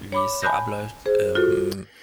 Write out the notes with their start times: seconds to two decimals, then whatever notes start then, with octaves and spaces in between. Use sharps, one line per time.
0.12 C#5 B5 D6
0.42 G#5 A5 B5 F#6 G6 A#6
1.06 G#4 C5
1.35 F4 F#4 A4